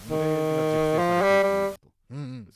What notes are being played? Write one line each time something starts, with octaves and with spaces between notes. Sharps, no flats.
D#3
F3
G3
G3